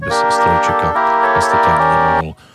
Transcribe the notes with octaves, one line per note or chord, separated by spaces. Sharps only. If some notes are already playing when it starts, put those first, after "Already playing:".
C#5
A#3 D4 G4 A#4
A#4
A4
A#3 E4 G4 A#4
A4 C#5
A#4
C#5
A#4 D5
C#4 G4